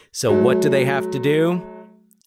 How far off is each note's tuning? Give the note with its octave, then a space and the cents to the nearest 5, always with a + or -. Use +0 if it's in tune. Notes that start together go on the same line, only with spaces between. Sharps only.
F#3 +0 A3 -40